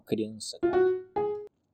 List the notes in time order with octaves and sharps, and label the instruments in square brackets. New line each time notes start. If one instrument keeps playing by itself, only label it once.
[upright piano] F4
F#4
G#4